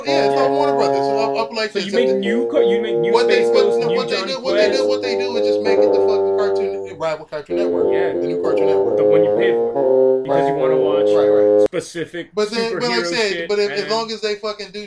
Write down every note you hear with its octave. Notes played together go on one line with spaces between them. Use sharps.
C#3
C3
A#2
A#2
A#2
F2
G2
G#2
G2
G#2
G2
G#2
G2
F2
F2
G2
F2
G2
G#2
G2
A#2
G#2
G#2
A#2
C#3
C3
C#3
C3
G2
G#2